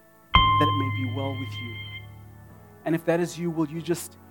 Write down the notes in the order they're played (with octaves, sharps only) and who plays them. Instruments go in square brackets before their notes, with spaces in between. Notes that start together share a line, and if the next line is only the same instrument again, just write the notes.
[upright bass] G#2 D3 [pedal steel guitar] C6